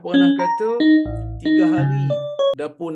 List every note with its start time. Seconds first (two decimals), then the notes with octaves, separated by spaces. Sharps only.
0.14 C#4
0.39 A#5
0.80 D#4
1.06 A1
1.45 D#4
1.78 C#3
2.10 D5
2.39 C#5